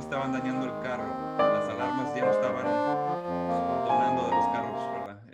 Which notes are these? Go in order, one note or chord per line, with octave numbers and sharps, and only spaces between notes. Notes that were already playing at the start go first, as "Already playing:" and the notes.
Already playing: D#2
C4
D#3
G#3
D#2
C4
D#3
G#3 D5
G2
D4
D3
G#3 C5
G2
D4 D5
D3
F3
F2
A#3
C3
F3 G#5
F2
A#3 A#5
C3
A#3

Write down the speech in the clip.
estaban dañando el carro, las alarmas ya no estaban sonando de los carros, ¿verdad?